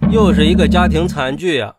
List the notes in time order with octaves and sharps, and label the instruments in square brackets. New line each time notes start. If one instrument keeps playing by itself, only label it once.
[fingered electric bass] D2 F#3 G#3 A3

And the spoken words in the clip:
又是一个家庭惨剧呀！